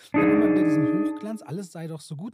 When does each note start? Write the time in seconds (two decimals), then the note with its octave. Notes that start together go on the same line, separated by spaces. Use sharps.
0.14 D4 D#4 G#4